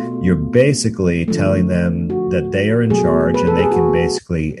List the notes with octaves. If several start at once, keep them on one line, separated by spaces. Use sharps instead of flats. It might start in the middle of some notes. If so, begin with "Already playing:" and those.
Already playing: B2 A3 F4
D3 F3 A3
F#4
B2 F#3 A3 G#4
B4
A4
G#4
F#4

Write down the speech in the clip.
you're basically telling them that they are in charge and they can basically